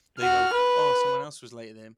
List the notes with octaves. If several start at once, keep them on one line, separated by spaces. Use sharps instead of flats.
F#4 F6
B4